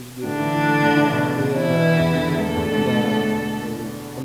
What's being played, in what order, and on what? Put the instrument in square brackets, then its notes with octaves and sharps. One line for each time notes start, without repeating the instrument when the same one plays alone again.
[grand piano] A2 [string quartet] D3 D4
[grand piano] E3
E4
A3
A2
E3
B2
B3
B2
[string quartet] E3 E4 [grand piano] D4
[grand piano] B2
B3
E2
D3
E2
[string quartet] A3 A4 [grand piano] B3
[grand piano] E2
D3
B2
B3